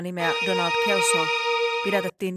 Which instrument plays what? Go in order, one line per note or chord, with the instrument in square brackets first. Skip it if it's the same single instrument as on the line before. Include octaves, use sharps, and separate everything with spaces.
[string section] A#4 D#6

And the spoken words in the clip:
nimeä Donald Kelso, pidätettiin